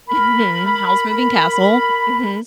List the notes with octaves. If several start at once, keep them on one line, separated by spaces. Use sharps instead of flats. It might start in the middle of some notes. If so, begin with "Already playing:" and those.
A#4 B5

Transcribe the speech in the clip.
Mhm. from Howl's Moving Castle, Mhm.